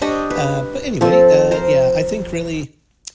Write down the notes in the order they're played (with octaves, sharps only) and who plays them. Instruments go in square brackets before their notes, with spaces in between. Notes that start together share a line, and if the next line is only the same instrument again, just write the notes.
[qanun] D4 G4 D#5 C#6
B4
F3 C4 A4
A#4 C5